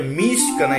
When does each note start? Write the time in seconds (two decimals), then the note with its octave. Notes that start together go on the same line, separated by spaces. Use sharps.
0.18 F4
0.38 D4
0.48 C4